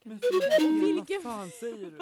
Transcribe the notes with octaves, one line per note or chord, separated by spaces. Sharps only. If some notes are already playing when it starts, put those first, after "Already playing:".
B4
F#4
C#5
D#5
D#4